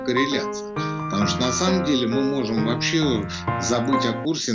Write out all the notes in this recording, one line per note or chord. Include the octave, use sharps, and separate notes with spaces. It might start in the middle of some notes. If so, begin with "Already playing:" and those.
Already playing: C4
C6
G#3
D#3 D6
D6
D6
F2 D#6
D6
C4
G#3
D#3
F2
A#2 C6
C4 C6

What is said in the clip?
корреляция. Потому что на самом деле мы можем вообще забыть о курсе